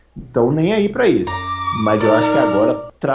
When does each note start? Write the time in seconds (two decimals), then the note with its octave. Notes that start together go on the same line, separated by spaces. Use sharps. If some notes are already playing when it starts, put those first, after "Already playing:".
0.18 E1
1.27 F#2 A#5 D6
2.01 A#2 D#4 A#4 D5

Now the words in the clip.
Estão nem aí para isso. Mas eu acho que agora